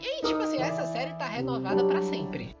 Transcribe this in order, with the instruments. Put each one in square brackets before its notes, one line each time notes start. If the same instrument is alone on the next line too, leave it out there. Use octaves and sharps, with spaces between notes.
[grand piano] D#4 A#4 D#6
E3 E4 D5
C3
F#3 G3 D4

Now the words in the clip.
E tipo assim, essa série tá renovada para sempre.